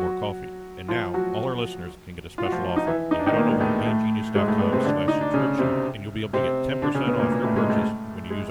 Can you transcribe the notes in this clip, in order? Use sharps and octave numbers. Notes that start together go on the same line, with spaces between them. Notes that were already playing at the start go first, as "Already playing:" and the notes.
Already playing: F#3 F#4
F3 F4
F#3 F#4
F4
F#4
F3 F4
D#4
E3 E4
D#4
D4
D#3 D#4
B3
A#2 A#3
G#3
A2 A3
A2 A3
G#2 G#3
A2 A3
B3
C3 C4
D3 D4
D#4
D4
C#3 C#4
C3 C4
C3 C4
D3 D4
C#3 C#4
B2 B3
A#2 A#3
A#2 A#3
A2 A3
G#2 G#3
A2 A3
G#3